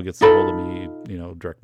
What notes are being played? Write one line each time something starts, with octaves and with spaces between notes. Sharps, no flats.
D#4 F4 A4 B5